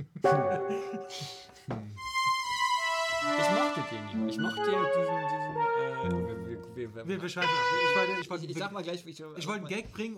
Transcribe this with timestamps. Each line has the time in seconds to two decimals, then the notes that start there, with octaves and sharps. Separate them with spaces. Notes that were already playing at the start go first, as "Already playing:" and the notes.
0.24 G4 C#5 F#5
1.96 C6
2.39 B5
2.77 E5
3.21 D4
4.13 A2
4.38 F#6
4.57 G#4
4.73 C#5
5.08 A5
5.55 A#4
6.03 F2
7.42 B4 B5